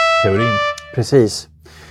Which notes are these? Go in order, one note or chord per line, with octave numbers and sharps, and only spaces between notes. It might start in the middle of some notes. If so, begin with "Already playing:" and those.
Already playing: E5
D5